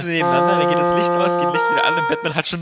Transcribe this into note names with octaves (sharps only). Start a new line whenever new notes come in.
F3
A#4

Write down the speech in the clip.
sie nebeneinander, dann geht das Licht aus, geht Licht wieder an und Batman hat schon